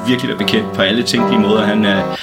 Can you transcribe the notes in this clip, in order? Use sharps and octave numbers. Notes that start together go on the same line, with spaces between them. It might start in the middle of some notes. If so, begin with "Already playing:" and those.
Already playing: F#2 F#3 E4
G2 F#3
G2 D#3 G3 E4
D#4
D#4
D#3 F#3 C4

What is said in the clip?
virkelig være bekendt på alle tænkelige måder. Han, øh,